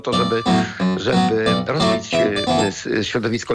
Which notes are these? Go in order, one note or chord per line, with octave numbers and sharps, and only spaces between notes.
B1 D5
A2 F#3 B3
F#2
F#3 B3
B1 D5
A2 F#3 A3 D5
E2 E5
D5
E3 B3
A4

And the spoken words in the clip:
to, żeby, żeby rozbić środowisko